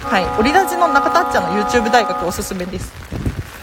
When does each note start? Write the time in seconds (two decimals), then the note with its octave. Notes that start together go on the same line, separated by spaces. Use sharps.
0.03 B3 C#4